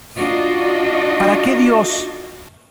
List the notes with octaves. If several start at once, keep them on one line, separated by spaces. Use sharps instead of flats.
D4 D#4 F4 F#4 D#5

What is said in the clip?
¿Para qué Dios